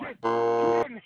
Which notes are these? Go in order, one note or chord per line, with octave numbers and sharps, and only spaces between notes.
A#2